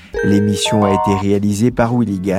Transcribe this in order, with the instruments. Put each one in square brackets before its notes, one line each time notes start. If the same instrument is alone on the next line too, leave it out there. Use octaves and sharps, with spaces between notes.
[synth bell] G#4 A#4 G6
[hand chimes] D#5 [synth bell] A5
[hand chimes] F#5 C6 [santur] A#5 C#6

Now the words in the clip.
L'émission a été réalisée par Willy